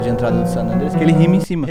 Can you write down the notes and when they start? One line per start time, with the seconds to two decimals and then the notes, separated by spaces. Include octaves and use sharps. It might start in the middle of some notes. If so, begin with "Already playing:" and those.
Already playing: E1 D#2 B2
0.29 F3
0.72 F#3
0.94 E3
1.15 D#3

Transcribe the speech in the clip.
de entrada do San Andreas que ele rima em cima.